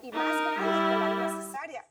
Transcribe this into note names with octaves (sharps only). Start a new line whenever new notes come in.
D#4 A#4
G3 E4